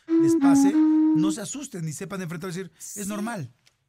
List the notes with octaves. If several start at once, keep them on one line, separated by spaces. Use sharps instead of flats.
E4
C#4
D#4